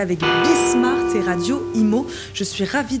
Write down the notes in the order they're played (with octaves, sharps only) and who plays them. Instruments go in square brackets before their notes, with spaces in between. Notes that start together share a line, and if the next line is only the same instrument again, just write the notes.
[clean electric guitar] F4 G4 A#4 B4 D#5 F#5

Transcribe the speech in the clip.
avec Bismart et Radio Imo. Je suis ravie